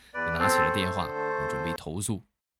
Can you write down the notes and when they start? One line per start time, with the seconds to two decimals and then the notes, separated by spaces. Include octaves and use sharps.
0.14 E2 B4 D5
0.39 C4 A4 C5
0.65 A3
0.91 D3
1.16 A3
1.41 E2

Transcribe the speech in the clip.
就拿起了电话，准备投诉。